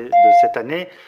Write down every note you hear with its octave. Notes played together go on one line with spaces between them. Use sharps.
F5